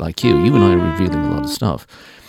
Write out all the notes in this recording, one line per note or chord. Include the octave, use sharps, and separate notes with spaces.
F4
F4
E4
D4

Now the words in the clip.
Like you, you and I are revealing a lot of stuff.